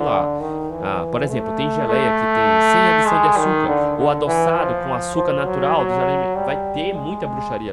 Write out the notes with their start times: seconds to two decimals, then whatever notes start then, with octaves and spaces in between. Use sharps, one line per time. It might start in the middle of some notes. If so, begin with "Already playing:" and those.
Already playing: D3
0.40 D#3
0.70 E3
1.29 A3
1.89 A3
3.07 G#3
3.37 D#3
3.67 D3
3.97 D3
4.26 E3
4.57 F3
5.16 F3
5.45 F#3
5.76 F#3
6.35 G3
6.94 G#3
7.23 G#3